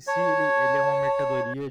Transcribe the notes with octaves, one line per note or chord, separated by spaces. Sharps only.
C#5 A5